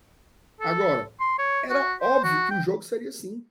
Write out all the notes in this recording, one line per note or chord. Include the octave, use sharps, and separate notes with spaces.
A4
C6
C#5
F#4
C5
F#4
G5